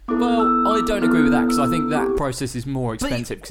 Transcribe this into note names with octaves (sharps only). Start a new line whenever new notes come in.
B3 E4 A4 D6
E6
D6
B3 E4 A4 F6
E6
C4 E4 G4 D6